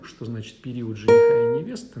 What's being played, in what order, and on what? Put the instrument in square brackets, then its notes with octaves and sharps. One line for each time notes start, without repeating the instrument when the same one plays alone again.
[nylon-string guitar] A#4